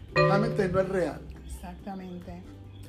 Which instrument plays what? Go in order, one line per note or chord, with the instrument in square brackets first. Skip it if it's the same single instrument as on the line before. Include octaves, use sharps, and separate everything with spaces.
[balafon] D#3 F#4 D5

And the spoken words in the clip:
Realmente no es real. Exactamente.